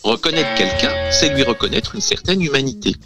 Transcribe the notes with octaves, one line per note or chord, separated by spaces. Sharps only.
C#5 G5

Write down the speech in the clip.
Reconnaître quelqu'un, c'est lui reconnaître une certaine humanité.